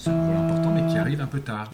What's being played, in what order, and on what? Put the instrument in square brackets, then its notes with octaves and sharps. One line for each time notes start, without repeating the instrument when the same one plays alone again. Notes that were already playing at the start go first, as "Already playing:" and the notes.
[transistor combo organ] E3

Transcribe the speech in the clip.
C'est un rôle important, mais qui arrive un peu tard.